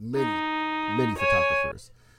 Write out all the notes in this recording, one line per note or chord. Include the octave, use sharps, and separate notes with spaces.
D#4
C#5 G#5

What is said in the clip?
many, many photographers.